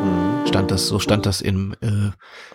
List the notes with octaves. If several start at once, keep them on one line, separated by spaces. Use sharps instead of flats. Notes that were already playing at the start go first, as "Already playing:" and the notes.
Already playing: D#3 G3 C4 D4
D3 F3 A#3 F4
D3 G3 D4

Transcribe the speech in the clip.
Mhm. Stand das, so stand das im, äh,